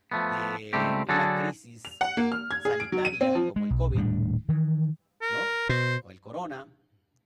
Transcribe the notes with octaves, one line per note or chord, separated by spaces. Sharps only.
F3 A3 B3
C#2 G3 A3 C4 G4
D3 F#3 D4 F#4 G#4 A4
F7
F#5
A#3
F6
G#6
G#4
D7
F#3
D#7
C4
F3
G#3
B1
D#1 A2 G3 D4
D#3 E3
A#4
B2 C5